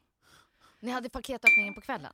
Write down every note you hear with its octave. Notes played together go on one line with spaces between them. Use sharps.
D7